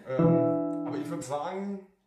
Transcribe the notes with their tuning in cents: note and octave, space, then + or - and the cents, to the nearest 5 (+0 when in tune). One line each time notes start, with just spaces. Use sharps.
E3 +15 D4 +0 E6 +5